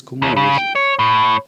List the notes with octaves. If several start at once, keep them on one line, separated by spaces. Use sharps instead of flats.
D#2
C#3
G5
C#5
A2